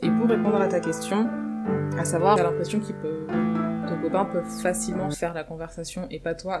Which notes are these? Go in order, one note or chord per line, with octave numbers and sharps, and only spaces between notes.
A2 E3
F4
A4
G4
B4
D4
G2 D3 A4
B4
A4
A2 E3 F4
E4
D4
C4
D3 D4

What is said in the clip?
Et pour répondre à ta question, à savoir, t'as l'impression qu'il peut, ton copain peut facilement faire la conversation et pas toi.